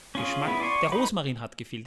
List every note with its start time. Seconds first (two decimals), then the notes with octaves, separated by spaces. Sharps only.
0.15 C#4 F4 G#4
0.47 B3 E4
0.60 D5 G#5 C6 C#6
0.92 D#4 B4 B5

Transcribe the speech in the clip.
Geschmack. Der Rosmarin hat gefehlt.